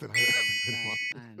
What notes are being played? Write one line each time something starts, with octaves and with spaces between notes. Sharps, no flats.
B6 C#7 D#7 F#7